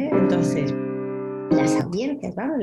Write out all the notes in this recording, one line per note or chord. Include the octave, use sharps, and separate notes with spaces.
C3 G3 D4
D#3 G#3 C4 D#4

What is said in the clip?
Entonces, las audiencias, ¿vale?